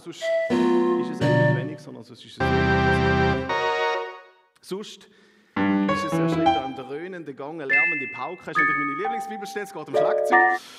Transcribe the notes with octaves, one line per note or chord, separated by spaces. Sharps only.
E5
F#3 A3 B3 F4
B2 D3 F3 F#3 D5
E2 C3 G3 C4 G4
F#4 A#4 C#5 D#5 A#5
G2
C#5
E3
E4
G5
A6 C7 E7
D#6 G#6 A6 C#7
G5
F#4 A4 D5 D#5 F5
F4 F#5 A#5 D6 A6 A#6